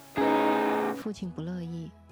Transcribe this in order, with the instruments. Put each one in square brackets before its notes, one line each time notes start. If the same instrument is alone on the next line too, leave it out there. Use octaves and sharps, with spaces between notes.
[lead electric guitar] A2 G#4 [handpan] C#4 B4 [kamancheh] D#4